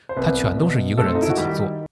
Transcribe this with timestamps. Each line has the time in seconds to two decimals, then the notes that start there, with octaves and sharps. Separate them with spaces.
0.09 C5
0.16 C2 B3 B4
0.57 B2
0.97 F#2 A3 A4
1.07 C4
1.15 D#4
1.22 E4
1.30 F#4
1.37 D#3 G3 G4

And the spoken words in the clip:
他全都是一个人自己做、